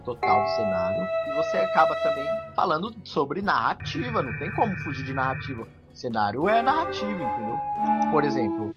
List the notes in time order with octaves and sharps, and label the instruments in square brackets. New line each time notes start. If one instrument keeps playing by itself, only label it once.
[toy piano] G4 F#5 G#5 [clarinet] E5
[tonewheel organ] E2 G2 A#2 D3 D#3
[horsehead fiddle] D4 C5 [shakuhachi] G4
[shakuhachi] G#5
[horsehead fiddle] A3 D4
E4